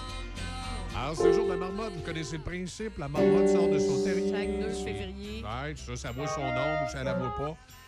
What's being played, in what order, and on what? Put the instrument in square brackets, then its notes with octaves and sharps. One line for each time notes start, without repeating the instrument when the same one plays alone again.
[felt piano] F4 G4 A4
[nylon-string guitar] F#3 G3 D4 F#4
[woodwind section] D3 E3 G#4 D#5 G5 C#6
D#4 D#5 F5
F3 F#3
G#4